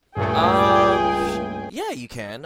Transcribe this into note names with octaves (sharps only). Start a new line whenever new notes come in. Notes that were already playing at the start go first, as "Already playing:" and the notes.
C#2 G2 A#2 A3 G#4 G5 G#5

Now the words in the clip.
Uh, yeah, you can.